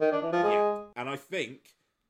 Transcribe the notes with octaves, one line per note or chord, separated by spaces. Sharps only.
D#3
D4
E3
F3
G#3